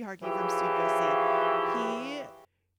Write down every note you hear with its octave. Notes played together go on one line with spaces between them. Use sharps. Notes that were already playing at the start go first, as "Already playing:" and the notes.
E3 F3 G4 G#4 C#5 E5